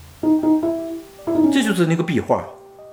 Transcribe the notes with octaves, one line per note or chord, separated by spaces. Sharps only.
D#4
D#4
E4
E4
D#4
C#4